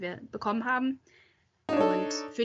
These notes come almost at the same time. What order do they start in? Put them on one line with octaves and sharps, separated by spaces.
D#4 D4 C#5 A4